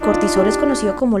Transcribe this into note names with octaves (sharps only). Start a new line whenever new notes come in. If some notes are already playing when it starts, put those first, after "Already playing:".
Already playing: D4 D#4 F4
F4
G4